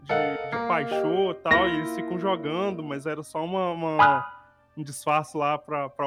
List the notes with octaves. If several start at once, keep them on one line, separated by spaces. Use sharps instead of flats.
A4 A#4 D#5 F5 F#5
A#3 A#4 C7
G4 D#5 G5
A#3 E4 F4 A#6
G#5 B5 D#6 F6 F#6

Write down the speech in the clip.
de, de e tal, e eles ficam jogando, mas era só uma, uma um disfarce lá pra, pra